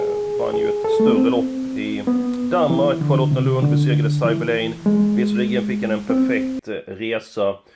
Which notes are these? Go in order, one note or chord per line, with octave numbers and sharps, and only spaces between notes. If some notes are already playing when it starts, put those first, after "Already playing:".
Already playing: G#4
G#4
A4
A3
B3
C4
B3
E3
D3
C3
D3
E3
G#3
C4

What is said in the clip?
Vann ju ett större lopp i Danmark. Charlottenlund besegrade Cyberlane. Visserligen fick han en perfekt eh, resa.